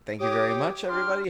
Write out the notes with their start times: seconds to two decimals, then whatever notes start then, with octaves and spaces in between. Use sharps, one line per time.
0.20 G4 C#5 D6 D#6
0.89 D4 G4 C6 F6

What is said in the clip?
Thank you very much, everybody.